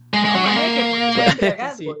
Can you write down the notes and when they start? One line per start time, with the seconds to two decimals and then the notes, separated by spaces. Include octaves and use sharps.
0.14 G#3
0.25 G#3
0.35 F#3
0.46 G#3
0.56 A#3